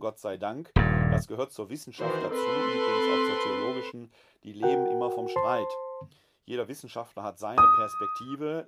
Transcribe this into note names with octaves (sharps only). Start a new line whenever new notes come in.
D#1 G2
D#3 E3 F#4 C5
C4 A4 B4 C6
F#4 A#4 F#5 G5
C5 A5 C6
D#6